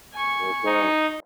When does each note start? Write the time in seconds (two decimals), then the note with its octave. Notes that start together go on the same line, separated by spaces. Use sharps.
0.13 G#5 C#6
0.66 D#4